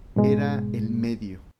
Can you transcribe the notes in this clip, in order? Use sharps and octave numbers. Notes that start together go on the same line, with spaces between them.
G#2 B2 G#3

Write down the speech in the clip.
era el medio,